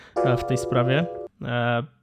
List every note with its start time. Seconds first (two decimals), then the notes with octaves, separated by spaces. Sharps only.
0.16 F4 F#4 G#4 B4 D5 F5